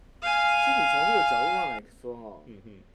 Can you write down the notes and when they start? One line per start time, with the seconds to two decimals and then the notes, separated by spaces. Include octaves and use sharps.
0.23 F5 G#5